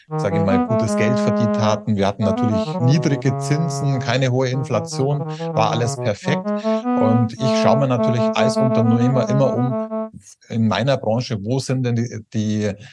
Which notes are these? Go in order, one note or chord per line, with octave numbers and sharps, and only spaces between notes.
D#3
E3
B3
A3
G#3
A3
B3
A3
D#3
F#3
E3
B2
B2
C#3
D#3
E3
D#3
C#3
E3
D#3
E3
D#3
D#3
C#3
B2
F#3
G#3
A3
B3
A3
A3
A3
A3
A3
A3
B3
B3
A3
G#3
A3
B3
A3
A3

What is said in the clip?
sage ich mal, gutes Geld verdient hatten. Wir hatten natürlich niedrige Zinsen, keine hohe Inflation, war alles perfekt. Und ich schaue mir natürlich als Unternehmer immer um, in meiner Branche, wo sind denn die, die,